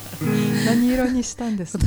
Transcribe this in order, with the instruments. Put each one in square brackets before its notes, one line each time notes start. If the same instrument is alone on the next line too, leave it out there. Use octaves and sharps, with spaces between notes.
[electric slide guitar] D#3
B2
G#3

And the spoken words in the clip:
う何色にしたんですか？